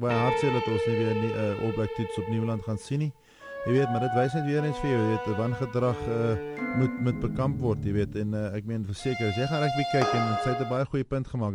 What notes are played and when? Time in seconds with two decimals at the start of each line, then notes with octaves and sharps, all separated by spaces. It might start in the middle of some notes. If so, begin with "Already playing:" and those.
0.11 A4 A#4 A5
3.41 C#5
3.77 F#5
4.58 B3
5.85 D3
6.57 B3 C4 C7
7.11 D#3 E3 G#3
7.34 E1 A2 D3
9.02 F5
10.01 G#4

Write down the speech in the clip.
baie hartseer dat ons nie weer 'n uh, All Black toets op Nieuweland gaan sien nie. Jy weet, maar dit wys net weer eens vir jou, jy weet, wangedrag uh, moet met bekamp word, jy weet, en uh, ek meen verseker, as jy gaan rugby kyk en, en sy het 'n baie goeie punt gemaak.